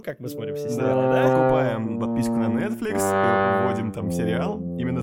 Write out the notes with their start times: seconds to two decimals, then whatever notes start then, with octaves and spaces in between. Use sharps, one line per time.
0.24 D3
0.77 C3
1.84 A#2
2.91 G2
3.98 F2
4.52 F2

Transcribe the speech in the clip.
как мы смотрим все сериалы, да? Покупаем подписку на Netflix, и вводим там сериал, именно